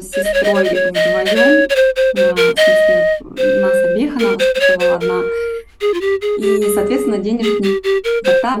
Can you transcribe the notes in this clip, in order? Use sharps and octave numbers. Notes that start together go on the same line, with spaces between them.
C#5
D#5
C#5
D#5
C#5
D#5
C#5
D#5
D#5
C#5
C#5
C5
C5
C5
A#4
D#5
C5
A#4
C5
C5
C#5
C5
A#4
G#4
F4
G4
G#4
G4
G#4
G#4
G4
G4
A#4
C5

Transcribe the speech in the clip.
с сестрой вдвоем, а, в смысле нас обеих она воспитывала одна, и, соответственно, денежек не хватало.